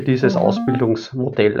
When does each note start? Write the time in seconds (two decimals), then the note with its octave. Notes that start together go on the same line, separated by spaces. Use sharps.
0.24 G3
0.34 F3
0.45 G3
0.56 A#3
0.68 C4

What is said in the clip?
dieses Ausbildungsmodell.